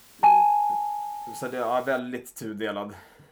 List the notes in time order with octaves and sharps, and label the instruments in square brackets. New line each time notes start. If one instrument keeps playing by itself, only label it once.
[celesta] G#5 A5